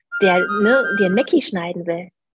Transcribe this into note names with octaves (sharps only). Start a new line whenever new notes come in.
F6
G6
F6
D#6
F6
G6